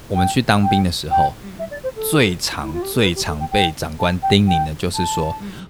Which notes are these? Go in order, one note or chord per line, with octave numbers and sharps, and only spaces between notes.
G5
G5
G5
E5
D5
C5
A4
E4
F4
G4
A4
B4
G4
A4
G5
G5
A5
G5
G5
A5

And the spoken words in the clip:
我们去当兵的时候，嗯最常最常被长官叮咛的就是说，嗯